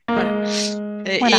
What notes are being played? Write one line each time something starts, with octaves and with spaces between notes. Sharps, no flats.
A#3
G#3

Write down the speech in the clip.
Voilà. Euh, voilà.